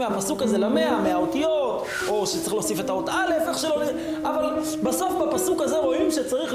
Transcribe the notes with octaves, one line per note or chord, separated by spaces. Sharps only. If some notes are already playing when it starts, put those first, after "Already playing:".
G3
A3
B3
D#4
D#4
E4
F#4
F#4
E4
D#4
C4
E4
E4
D#4
D#4
C4
B3
E4
D#4
C4
C4
D#4
E4
F#4
E4
F#4
E4
F#4
E4
D#4